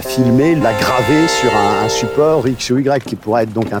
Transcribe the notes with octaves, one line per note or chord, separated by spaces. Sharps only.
C3
C4
C4 A4 F5 A#5
C2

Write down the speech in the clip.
filmer, la graver sur un, un support X ou Y, qui pourrait être donc un